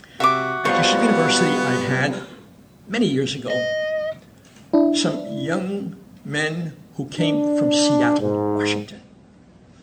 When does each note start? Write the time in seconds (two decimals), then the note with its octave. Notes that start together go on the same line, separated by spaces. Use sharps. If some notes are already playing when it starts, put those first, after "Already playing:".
0.20 C3 F#4 E5 D6
0.65 B1 G3 B3 F4 C5 C#6
3.50 D#5
4.73 D4 E4
7.17 D4
8.20 G#2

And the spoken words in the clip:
at Yeshiva University I had many years ago some young men who came from Seattle, Washington.